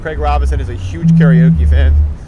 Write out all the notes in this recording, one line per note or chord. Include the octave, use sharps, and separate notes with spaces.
C2
F#2
E3
D2